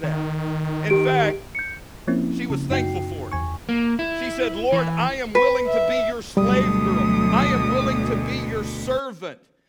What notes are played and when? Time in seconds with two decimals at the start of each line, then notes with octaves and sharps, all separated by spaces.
0.04 D#3
0.90 G4 D7
1.55 G6 C#7
2.07 F3 A#3 C4 C#4 E4
2.50 C#3
2.70 F#2 D#4 F#4 G5 C7
3.31 E2 G#5 C#6
3.69 A#3
3.99 E4
4.72 E3
5.35 B4
5.67 E5
6.37 D2 B2 F#3 G3 A3 D#6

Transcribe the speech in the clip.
that. In fact, she was thankful for it. She said, Lord, I am willing to be your slave girl. I am willing to be your servant.